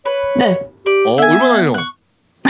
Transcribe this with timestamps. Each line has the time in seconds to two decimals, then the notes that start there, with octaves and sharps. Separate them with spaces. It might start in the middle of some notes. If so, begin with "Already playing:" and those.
0.05 B4 C#5
0.86 G4 D5
1.18 B3 E5 G#5
1.74 C#6 F#6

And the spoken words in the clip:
네. 어 얼마나요?